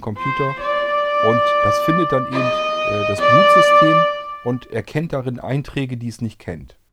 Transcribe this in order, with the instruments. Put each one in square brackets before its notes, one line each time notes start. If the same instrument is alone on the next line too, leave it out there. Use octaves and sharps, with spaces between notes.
[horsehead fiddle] C5
D5
D#5
D5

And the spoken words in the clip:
Computer und das findet dann eben äh, das Bootsystem und erkennt darin Einträge, die es nicht kennt.